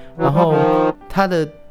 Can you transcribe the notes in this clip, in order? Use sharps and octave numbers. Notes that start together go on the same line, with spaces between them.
E3 F#3
F3 G3
D#3 F3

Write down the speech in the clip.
然后它的